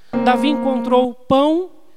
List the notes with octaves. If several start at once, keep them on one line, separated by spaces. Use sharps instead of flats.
A#3 C4